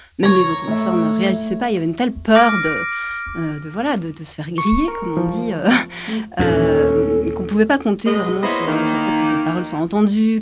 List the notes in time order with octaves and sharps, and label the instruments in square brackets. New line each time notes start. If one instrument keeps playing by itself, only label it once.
[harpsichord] C#5 A#5
[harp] A2 E5
[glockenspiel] D6 F6 A#6 D7
[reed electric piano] C#6
A#4
F3
[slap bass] D#2 A#2 [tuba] C#4 [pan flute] A4
[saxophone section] B2 G#3 D#5
A#3 B3 E4 C5 C#5 D#5
D#3 A#3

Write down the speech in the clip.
même les autres danseurs ne réagissaient pas. Il y avait une telle peur de, de voilà, de, se faire griller, comme on dit, mm. qu'on ne pouvait pas compter vraiment sur, sur le fait que cette parole soit entendue,